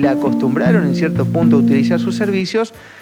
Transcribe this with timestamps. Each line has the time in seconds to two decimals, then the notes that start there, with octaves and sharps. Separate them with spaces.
0.03 D4
0.26 A#3
0.66 F3
1.16 A#2
1.42 A#3